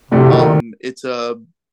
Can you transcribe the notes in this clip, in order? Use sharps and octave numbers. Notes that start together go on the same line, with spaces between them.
A#1 A2 C3 F#3 A3 D4
D#3